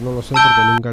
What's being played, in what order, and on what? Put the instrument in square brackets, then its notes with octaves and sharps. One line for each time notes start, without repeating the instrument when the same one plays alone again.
[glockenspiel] A5 E6 G6 D7 G7